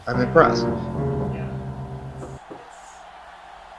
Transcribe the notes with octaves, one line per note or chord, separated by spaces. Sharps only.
C2
A#2 F#3 A#3 D4
F1
D#2 C#3
C2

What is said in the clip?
I'm impressed. Yeah. It's, it's...